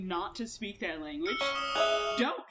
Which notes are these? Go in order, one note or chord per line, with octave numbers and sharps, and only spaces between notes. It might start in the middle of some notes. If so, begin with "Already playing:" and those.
E6 F6 C#7
C#4 C#6
D#6 E7 G7
G#4 D#5 E5 F#6 F7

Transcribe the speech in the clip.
not to speak their language. Don't